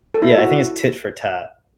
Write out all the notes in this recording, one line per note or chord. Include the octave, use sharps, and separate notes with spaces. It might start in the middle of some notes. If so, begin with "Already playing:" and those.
A4
E4
A4
F#4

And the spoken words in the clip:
Yeah, I think it's tit for tat.